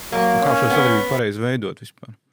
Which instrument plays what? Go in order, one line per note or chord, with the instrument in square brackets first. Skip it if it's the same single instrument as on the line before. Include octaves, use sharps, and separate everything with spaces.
[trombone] F#3 [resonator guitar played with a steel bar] A#3
[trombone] C#4
[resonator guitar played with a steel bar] B3